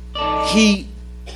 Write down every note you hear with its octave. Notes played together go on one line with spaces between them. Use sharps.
D#4 A4 D5